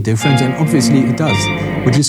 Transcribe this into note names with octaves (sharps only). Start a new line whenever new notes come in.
A#1 A#2 F3 A#3 F5 G#5
G#1 G2 D3 F3 A#5 D6